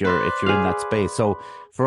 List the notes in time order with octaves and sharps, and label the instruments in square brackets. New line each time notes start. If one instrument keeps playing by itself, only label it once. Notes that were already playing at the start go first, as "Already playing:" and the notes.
[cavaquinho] B4 C5 D5
[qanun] G#4 F5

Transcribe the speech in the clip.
you're if you're in that space. So for